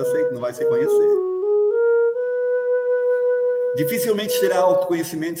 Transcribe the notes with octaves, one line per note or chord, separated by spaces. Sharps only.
B4
A#4
G#4
F#4
G#4
A#4
B4
B4
C#5